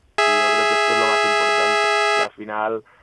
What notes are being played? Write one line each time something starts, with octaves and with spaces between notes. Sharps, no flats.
G#4 E5